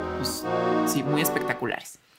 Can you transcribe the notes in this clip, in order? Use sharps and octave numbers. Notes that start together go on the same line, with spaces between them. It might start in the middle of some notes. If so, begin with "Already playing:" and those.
Already playing: E2 B2 G#3 C4 D#4
A#2 F3 A#3 D#4 F#4
D3 G3 B3 D4 F#4